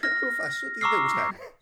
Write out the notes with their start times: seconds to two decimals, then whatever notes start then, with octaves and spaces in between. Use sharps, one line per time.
0.03 F6 A#6
0.81 A#5 C#6 D6 E6 F6 C7